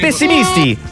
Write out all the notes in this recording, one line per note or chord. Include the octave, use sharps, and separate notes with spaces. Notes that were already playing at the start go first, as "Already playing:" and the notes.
F#4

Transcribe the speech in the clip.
pessimisti.